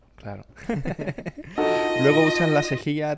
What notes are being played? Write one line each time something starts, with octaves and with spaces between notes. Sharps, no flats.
D#4 F4 F#4 A4 D#5